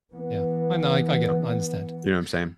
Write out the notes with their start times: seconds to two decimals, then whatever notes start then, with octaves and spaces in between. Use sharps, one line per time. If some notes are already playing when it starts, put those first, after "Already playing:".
0.14 E3 B3